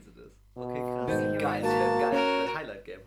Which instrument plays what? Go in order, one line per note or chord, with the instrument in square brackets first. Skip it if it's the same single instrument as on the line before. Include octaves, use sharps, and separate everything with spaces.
[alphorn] B2
[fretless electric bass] G#2 D#3 [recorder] C5
[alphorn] A#3 [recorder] F#4 [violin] A5
[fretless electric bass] C#4 [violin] F#4 A#4 [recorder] C#5